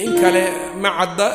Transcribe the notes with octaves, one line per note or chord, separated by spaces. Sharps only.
F4
D#4
F#4